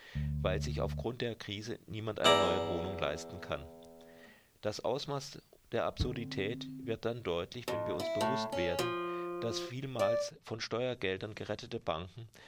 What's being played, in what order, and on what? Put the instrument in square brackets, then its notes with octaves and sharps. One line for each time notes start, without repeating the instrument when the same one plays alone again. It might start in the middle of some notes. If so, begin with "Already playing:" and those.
[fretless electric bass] D2
[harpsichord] E2 E4 D5 A#5
[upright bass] D3 C4
[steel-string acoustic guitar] F2
E4
A2
C#4
F3
D5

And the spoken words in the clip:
weil sich aufgrund der Krise niemand eine neue Wohnung leisten kann. Das Ausmaß der Absurdität wird dann deutlich, wenn wir uns bewusst werden, dass vielmals von Steuergeldern gerettete Banken